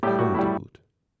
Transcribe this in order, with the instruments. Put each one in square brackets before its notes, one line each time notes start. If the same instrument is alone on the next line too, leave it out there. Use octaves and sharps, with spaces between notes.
[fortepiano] A2 G3 G4
F#4
A2 G3 E4